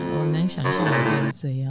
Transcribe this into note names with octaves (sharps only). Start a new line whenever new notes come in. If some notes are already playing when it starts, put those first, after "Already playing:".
Already playing: F2
F#2
G#2
A2
A#2
A2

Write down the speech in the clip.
我能想象的就是这样。